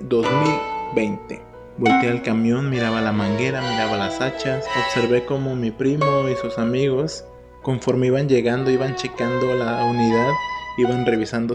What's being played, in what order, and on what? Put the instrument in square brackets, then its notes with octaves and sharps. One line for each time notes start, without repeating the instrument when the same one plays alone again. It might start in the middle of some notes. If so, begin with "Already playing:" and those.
[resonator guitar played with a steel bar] A2 D4 B4
A4
C4 F#5
[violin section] D5 F#5
E4 A#4 C#5
G4 B4 F5 G5 B5 F#6
E4
A4 E5
C#5 G5 B5 E6 A#6
[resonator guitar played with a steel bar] C#5
[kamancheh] F#4
C5
G#5
B5
F#5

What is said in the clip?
2020. Volteé al camión, miraba la manguera, miraba las hachas, observé como mi primo y sus amigos Conforme iban llegando, iban checando la unidad, iban revisando